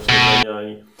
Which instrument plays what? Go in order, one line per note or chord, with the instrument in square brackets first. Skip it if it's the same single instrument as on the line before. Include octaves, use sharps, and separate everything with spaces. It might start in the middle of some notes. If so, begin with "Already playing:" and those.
[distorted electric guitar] B2